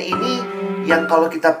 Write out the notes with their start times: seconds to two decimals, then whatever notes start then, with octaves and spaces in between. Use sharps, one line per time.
0.12 F#3 G3 E6
0.90 F6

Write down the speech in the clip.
ini yang kalau kita